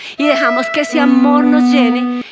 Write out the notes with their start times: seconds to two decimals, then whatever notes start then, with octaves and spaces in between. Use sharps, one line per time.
0.21 E5
0.92 B3
1.41 B3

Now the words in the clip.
y dejamos que ese amor nos llene,